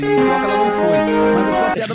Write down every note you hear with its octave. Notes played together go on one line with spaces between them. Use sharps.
G#4
C4
C4
G#4
G#3
D#4
D#4
A#4
C4
D#4
F#4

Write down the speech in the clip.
e pior que ela não foi, mas a pior piada